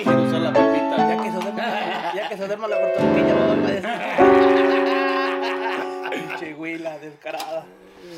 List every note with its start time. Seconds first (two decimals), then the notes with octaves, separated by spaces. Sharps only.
0.06 A2 C3 C5 D#6
0.55 C#4 E4 A4 C#5 A5
0.97 A3 F#5 A5
2.68 F#4 C5 C#5 E5
2.98 E2 G2 D3 A3
4.18 C#4 F#4 G4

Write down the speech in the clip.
que quiero usar la pepita. Ya que se duerma, ya que se duerma la puertorriqueña voy, va a decir. Pinche güila descarada.